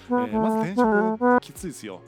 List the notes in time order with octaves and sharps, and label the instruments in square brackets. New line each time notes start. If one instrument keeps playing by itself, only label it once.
[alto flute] B3
A3
B3
A3
G#3
A3
B3